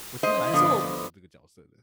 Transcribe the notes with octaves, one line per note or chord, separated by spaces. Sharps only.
C5 D#5
D3 F3 B3